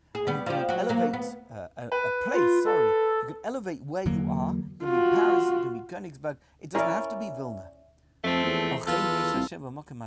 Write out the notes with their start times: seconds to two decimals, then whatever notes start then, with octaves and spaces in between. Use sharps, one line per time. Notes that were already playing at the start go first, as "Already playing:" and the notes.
0.15 G#4
0.27 G3 B3
0.46 F3 G4
0.69 F#3 F#4
0.89 F#3 A#3
1.13 B3
1.92 B4
2.33 F4
2.64 A4
4.06 E2 D3 F#3 A#3
4.83 F4 F#4
6.75 C#4 E4 A#4 D5 E5
8.24 F2 F3 A3 C4
8.43 E2
8.87 E2 F4 A4 B4
9.34 C2